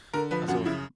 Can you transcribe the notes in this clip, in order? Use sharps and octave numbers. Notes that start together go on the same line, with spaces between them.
D3 A#4
F3 B4
F#2 F#4
C#3 E4